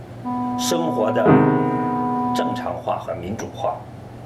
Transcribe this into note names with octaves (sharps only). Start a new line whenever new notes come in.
B3
C3 D#3 G#3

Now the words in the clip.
生活的。正常化和民主化，